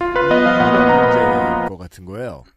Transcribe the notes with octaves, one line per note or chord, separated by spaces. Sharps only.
F4
F4 B4
B3 D#5
F3 F5
A#2 F#5
B3 D#5
B3 A#5
A#2 B5